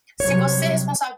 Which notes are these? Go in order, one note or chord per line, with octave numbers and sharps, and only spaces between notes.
C3 F#3 G3 C#5